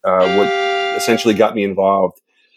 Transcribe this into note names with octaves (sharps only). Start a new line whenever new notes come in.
G4 F5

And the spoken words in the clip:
Uh, what essentially got me involved